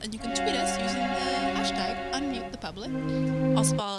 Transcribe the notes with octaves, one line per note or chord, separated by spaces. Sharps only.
G3 C#4 F#4 F5
D#3 C4 C5